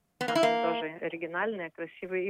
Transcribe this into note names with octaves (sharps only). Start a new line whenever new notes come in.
B3
A#3
E4
A#3